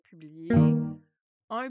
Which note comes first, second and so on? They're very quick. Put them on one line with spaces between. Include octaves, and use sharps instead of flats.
A#3 G2 D#3